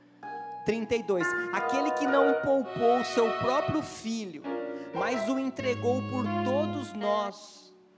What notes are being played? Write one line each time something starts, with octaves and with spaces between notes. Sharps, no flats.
G#5
F4
B3 D#5 F5
A#4 D#5 F#5
F#4 D#5 E5
C#4 D4 F4 A#4
A#4 C5 G5 C6
E5 B6
G#2 C#5
F4
A#3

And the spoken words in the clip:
32. Aquele que não poupou o seu próprio filho, mas o entregou por todos nós,